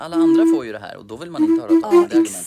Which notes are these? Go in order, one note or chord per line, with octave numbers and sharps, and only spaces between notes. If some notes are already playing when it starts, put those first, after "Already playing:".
E4
D#4
E4
E4
F4
E4